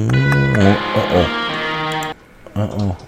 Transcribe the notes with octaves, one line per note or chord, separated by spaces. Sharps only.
B4
G#2 F3
A#3
D#3